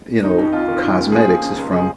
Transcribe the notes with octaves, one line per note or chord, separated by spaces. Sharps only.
D#3 D#4
F2 D#4
F2 F4
D#3
C#3
D#2
F3 G#4
D#2
C#3
C#2
F3 G#4